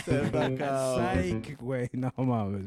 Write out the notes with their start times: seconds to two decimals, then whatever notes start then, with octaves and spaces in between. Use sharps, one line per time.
0.11 C3
0.21 A2
0.33 C3
0.98 A#2
1.14 F2
1.31 A2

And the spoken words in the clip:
Psych, güey, no mames.